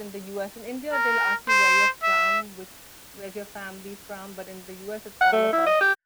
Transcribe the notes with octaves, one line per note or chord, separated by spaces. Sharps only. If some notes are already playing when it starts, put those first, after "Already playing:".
A#4
C5
E5
F#5
A3
E4
D#5
G4